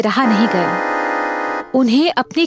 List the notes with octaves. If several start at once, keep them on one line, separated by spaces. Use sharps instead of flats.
C4 D4 D#4 F4 G#4 B4